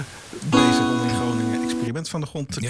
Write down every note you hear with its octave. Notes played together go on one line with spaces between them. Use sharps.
B3 C#4 E4 G#4 B4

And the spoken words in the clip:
bezig om in Groningen experiment van de grond te ja.